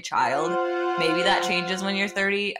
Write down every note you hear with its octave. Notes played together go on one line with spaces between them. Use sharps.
F4 C5 F#5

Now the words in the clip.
child. Maybe that changes when you're 30.